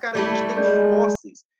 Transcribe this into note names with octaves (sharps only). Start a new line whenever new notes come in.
G3 A3 E4
G#3 A#4 D5 G6